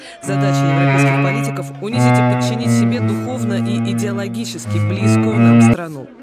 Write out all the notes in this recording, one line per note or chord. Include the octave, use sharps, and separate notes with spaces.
C#3
B2
A#2
A2
A#2
G#2
A2
A#2